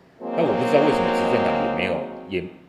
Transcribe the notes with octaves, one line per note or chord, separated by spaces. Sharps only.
F#3 G#3 A#3 C4 D#4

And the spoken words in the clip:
那我不知道为什么执政党也没有，也